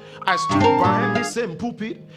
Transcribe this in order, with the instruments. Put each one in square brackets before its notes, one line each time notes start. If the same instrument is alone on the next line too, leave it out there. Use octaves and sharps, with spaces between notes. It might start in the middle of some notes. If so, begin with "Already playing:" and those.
[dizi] C#6
[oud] G2 C3
[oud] C4 A#4 [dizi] A5
[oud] A#2 G3
[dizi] G#4
[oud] F5